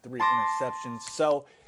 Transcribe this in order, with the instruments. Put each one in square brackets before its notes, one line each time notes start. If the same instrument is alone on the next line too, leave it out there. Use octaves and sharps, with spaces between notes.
[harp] A5 C6 D6 A#6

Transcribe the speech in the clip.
three interceptions. So